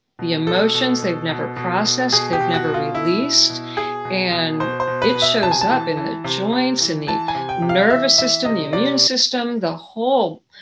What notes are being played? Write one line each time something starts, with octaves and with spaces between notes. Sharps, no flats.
B2
B2 A4
B2
B2
B2
B2
B2
B2 G#4
G4
B2
F#4
B2
F4
B2 E4
B2
B2
B2 G#4
B2
B2
B2 C5
C5
B2
B4
B2
E5
C3 A5
G#5
A5
E3
E3
C3
C3
E3
E3 A5
G#5
C3
G5
C3
F5
E3 E5
E3 E5
C3 D#5
C3 D5